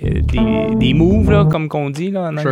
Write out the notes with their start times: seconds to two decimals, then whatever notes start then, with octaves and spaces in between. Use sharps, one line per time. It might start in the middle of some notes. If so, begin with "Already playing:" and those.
0.04 D1
0.37 A3
0.80 A#1
1.11 F2
1.27 D#3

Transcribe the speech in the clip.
euh, des, des moves, là, comme qu'on dit là, en Sure.